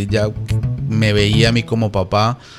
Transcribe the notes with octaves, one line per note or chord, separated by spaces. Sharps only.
G2
B2
A2
A2
B2
C#3
D3
E3
E3
D3
E3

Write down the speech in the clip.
ella me veía a mí como papá,